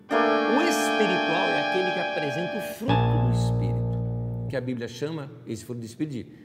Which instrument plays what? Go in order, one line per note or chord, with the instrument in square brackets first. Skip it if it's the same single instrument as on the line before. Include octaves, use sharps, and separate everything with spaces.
[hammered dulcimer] A3 A#3 D4 [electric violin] G5 G#5
[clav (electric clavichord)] A#1 G#5 A5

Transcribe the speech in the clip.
O espiritual é aquele que apresenta o fruto do Espírito, que a Bíblia chama, esse fruto do Espírito, de